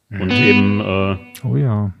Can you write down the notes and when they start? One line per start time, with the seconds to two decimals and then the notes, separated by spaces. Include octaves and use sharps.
0.31 B3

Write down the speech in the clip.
und eben äh, Oh ja.